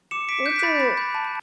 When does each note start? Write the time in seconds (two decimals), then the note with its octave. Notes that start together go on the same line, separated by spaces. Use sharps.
0.11 D6 C#7 E7
0.28 D6 B6 D7
0.46 F#6 G6 B6
0.56 B6
0.63 B5 A6
0.80 B5 A6
0.97 B5 G6
1.15 A5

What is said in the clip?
不住